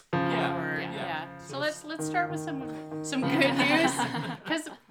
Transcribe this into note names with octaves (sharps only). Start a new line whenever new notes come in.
C#3 F3
D#3
D#3
D#3
D#3
C#3 F3